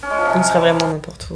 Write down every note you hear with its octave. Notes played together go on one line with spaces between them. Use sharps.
C#4
G#3
F3
C3